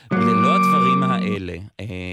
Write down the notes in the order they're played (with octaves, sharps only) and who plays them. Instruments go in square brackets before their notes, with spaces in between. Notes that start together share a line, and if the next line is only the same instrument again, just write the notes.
[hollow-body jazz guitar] F#3 A#3 [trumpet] D6